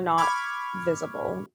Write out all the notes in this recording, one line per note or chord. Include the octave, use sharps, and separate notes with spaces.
B5 C#6 D6 F6 G#6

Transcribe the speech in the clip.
not visible